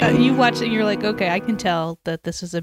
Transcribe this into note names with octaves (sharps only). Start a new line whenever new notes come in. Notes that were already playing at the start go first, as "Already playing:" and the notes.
B2 D#3 F#3 A#3 B3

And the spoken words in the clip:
that- you watch it and you're like, okay, I can tell that this is a